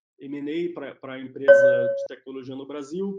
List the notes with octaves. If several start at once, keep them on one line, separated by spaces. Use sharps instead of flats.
C#5